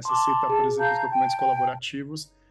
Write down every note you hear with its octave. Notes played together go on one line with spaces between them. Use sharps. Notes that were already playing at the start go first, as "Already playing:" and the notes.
A5 C6 D6
G#4
F5 A5 A#5 G6
G5